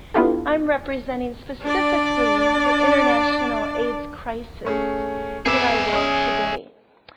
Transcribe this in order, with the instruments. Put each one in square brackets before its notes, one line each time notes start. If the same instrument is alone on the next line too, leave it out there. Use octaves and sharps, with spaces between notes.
[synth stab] B3 D4 E4 F4 G4 A4
[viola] D4 D5
[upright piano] A3 C#4 G#4
[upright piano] F2 B3 D6 [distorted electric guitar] G#4 E5
[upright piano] C#4 D#6